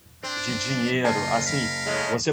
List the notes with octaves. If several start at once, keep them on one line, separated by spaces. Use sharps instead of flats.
C4 D4
F#1 D#4 F4 A5 C6 G#6
A#4 F5 B5
A2 C#3 G#3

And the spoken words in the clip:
de dinheiro. Assim, você